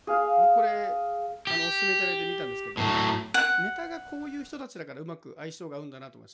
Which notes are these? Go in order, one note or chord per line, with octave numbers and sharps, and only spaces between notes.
G#4 F5
G4
A2 F#3
F#5